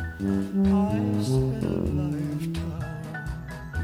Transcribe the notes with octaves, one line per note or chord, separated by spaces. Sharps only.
G2
G3
G#2
C3
F1
D3
E3